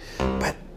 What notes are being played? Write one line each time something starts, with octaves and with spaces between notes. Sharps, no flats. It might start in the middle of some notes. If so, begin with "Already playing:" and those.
C2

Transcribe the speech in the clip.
but